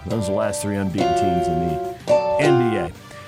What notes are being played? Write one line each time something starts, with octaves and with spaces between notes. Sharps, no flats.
G2 D4
F#3 F4
F#3 D5 A5
F4 G4 F5 F#5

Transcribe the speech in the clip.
Those are the last three unbeaten teams in the NBA.